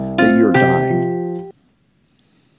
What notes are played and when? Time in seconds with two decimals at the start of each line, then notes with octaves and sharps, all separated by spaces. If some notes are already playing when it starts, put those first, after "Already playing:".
Already playing: C2
0.18 C4 F4
0.54 C3 G4
0.90 F3